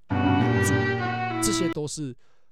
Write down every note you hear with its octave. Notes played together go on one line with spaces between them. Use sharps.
G2 B2 F#4
C#3
G2 B2
A#2 G4
G2
A#2
F#4
E4